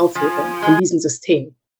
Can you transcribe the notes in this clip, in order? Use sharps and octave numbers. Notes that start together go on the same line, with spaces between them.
F3 G#5
G#3 G#5